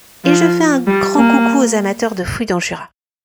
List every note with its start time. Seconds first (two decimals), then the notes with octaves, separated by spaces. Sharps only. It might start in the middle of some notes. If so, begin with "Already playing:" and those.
0.25 F3
0.87 G3
1.17 A#3